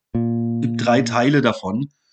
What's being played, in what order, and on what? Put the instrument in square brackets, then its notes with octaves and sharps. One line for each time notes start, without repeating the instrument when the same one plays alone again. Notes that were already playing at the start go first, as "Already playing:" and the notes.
[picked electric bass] A#2